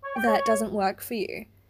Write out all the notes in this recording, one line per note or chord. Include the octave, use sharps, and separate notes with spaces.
C#5
G5
C#5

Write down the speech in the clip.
that doesn't work for you.